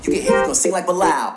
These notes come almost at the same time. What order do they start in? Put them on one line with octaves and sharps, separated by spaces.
C5 A#4 G4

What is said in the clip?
You get hit, you gon' sing like Bilal.